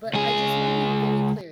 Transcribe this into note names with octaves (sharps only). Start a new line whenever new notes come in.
C#2 G#4